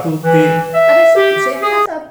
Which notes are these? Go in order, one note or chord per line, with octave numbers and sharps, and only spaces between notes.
E3
E5
G4
G#4